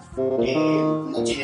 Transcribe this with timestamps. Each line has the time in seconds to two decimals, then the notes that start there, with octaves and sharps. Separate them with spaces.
0.17 C3
0.30 C3
0.38 A#2
0.47 C3
0.54 D#3
1.16 A#2